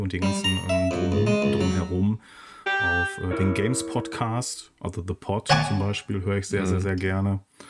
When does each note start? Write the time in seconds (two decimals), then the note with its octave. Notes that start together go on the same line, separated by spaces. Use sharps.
0.22 G3
0.44 A#5
0.69 E5
0.91 F2
1.12 C#2
1.27 G#3
1.42 C#2
1.61 F#3
2.66 G4
3.31 E4 A#4 C#5
5.50 C#5 F#5 G#5 A5 C#6 D6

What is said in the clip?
und den ganzen ähm, drumhum, drumherum, auf äh, den Games Podcast, also The Pod zum Beispiel, höre ich sehr, mhm. sehr, sehr gerne.